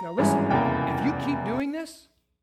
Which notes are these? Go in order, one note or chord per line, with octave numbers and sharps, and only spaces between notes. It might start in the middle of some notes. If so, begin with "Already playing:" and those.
Already playing: A#5
G#1 G2 E3 G#3 C#4
F1 E2 C#3 E3 A#3 G5